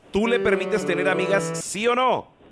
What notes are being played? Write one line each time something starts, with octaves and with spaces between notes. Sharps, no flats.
G3
F#3
D3
E3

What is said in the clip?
¿Tú le permites tener amigas, sí o no?